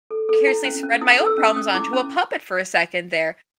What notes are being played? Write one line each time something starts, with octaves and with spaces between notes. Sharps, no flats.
A4
A4
E4
C#4
C#4
E4 D#6
A4
E6
C#4
D#6
C#4
E4 D6
C#4